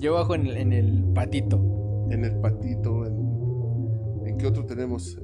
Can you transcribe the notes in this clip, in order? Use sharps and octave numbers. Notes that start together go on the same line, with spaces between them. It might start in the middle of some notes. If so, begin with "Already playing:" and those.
G#2
G#2
G#2
G2
F#2
G#2
G2
G#2
A2
G#2
A2
A#2
B2
A#2
A2
G#2
A2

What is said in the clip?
Yo bajo en el, en el patito. En el patito, en. ¿En qué otro tenemos?